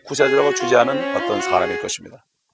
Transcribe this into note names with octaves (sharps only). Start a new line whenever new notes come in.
G#4
F#4
F#4
F4
C#4
C4
C#4
F4
F4
F#4
G#4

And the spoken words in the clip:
구세주라고 주장하는 어떤 사람일 것입니다.